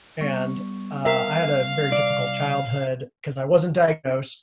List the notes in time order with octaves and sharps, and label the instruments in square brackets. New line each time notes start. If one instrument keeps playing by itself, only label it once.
[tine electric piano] G3 B3 C#6
[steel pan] A#4 E5 [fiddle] F5
[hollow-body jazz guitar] C2 D5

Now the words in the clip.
and uh, I had a very difficult childhood because I wasn't diagnosed.